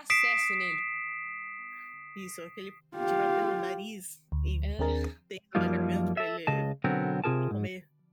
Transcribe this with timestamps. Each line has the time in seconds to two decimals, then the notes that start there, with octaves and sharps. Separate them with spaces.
0.10 D#6 B6 C7 D7 E7
2.96 F4 G4
4.32 D2
4.79 D#2 C4 D4 G#4 A#4 A6
5.55 F#2 F3 G3 A#3 D#4 F4
6.17 A4 E5
6.47 C#2 C#3 D#5 A5
6.84 B1 D3 F#3 B3 C4 A#4
7.24 C3 F4 G#4 A#4 A5
7.51 G#2